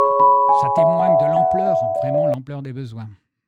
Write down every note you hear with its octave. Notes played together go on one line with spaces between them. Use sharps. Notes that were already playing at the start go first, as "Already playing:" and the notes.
Already playing: G#4 C#5 B5 C#6
B5
G#5
E5
F#5
E5
F#5
E5
D5
D5